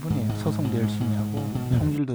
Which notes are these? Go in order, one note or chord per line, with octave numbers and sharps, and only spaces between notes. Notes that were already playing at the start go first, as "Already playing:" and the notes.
Already playing: B3
G#2
G#2
G#2
G#2
G#2 G#3
G#2
G#2
G#2
B2
E2